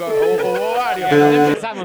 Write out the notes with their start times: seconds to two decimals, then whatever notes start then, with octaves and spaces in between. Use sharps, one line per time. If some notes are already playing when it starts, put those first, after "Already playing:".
0.08 A4
0.44 B4
0.77 F#5
1.11 D3